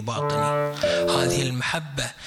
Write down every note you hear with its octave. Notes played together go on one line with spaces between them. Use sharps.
D3
F2 D5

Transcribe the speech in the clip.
باطني. هذه المحبة